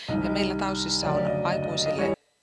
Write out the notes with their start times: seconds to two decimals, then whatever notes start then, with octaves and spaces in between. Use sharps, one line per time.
0.08 C2 C3 D#3 G3 D#5
1.03 D2 C#3 F#3 D5
1.27 D#5
1.51 D#5
1.63 D#5
1.86 D#5
1.98 E3 G3 C#5